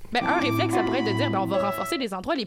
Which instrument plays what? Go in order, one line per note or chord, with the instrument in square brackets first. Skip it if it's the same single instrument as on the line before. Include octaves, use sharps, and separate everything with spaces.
[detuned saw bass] A2 [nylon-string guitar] C4 E4 A5 [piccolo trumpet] D6
[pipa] F4 F#4 [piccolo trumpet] B5
[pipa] C#5 [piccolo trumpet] E5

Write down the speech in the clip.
Ben, un réflexe, ça pourrait être de dire, ben, on va renforcer les endroits les